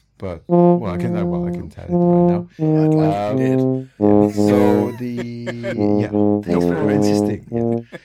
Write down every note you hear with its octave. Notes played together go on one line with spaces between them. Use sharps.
F3
F3
F3
D#3
C3
G#2
G#2
G#2
G#2
F2
G#2
A#2